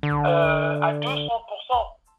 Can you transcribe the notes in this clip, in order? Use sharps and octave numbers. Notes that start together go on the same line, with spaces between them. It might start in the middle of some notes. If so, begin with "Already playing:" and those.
D3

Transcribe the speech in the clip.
euh, à 200%.